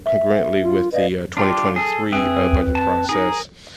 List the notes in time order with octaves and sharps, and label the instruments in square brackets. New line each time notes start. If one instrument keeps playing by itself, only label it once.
[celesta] E5
[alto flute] F4
[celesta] B4 D5 F5 [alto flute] D#5
[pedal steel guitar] D4 F4 G4
G#4 A4
[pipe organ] F2 C4 B4 [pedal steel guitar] G#4 E5 G5
[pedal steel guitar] A5
[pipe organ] D#4 [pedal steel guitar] G#4 A#4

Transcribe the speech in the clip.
congruently with the uh, 2023 uh, budget process.